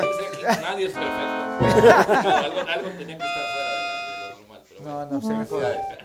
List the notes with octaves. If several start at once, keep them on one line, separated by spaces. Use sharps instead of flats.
D5
A3 C4 D#4 F#5
C#2 A#2 B4 C#5 A#5
F5 D#6
C#4
A3
G#4
G5